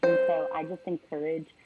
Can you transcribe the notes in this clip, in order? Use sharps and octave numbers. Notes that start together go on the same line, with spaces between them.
C5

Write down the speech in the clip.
And so I just encourage